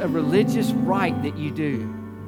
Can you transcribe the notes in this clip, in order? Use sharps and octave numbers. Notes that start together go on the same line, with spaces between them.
C4
B3
C3 D#3 A3 C4
C4
B3
C4
B3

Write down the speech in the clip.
a religious rite that you do.